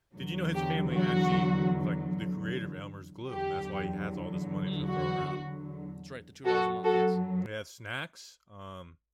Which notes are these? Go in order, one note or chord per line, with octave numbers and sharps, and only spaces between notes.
E2 D3 F#3
G4
F#4
E2 D3 F#3 G4
F#4
F#2 F#3 F#4 A4
F#4 A4